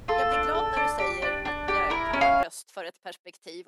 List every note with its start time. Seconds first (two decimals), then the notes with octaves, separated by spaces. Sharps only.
0.08 F4 A4
0.32 D4
0.55 A4
0.77 D4
0.99 G4
1.22 D4
1.45 D4
1.68 G4
1.90 E4 A#4
2.13 C#4
2.21 F5